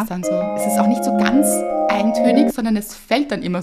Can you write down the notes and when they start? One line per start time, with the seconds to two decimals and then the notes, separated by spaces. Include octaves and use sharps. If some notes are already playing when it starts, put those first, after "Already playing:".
0.23 D#4 C5 D#5
0.41 G#3
0.60 G#3 C#5 F5
0.79 G#3
0.96 F4
1.15 F4
1.33 D#4 C5 D#5
1.51 D#4 C#5 F5
1.70 D#4 D#5 G5
1.88 A#3
1.99 D#5
2.06 A#3 C#5 F5
2.16 C5 D#5
2.25 G3 A#4 C#5
2.35 G4